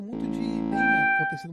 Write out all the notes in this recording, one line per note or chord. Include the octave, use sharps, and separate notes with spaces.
A1
G5